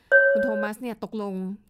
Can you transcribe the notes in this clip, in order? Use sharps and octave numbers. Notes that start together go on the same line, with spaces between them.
C#5